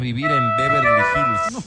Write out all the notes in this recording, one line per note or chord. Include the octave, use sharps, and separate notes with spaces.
E5
E5
D5
B4
E5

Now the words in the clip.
vivir en Beverly Hills,